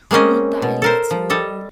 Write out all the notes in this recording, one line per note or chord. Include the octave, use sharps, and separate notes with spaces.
G#3 A#3 C4 C#4 D#5
B2
A4 A#4 C5
F3
G3 A4 D#5 E5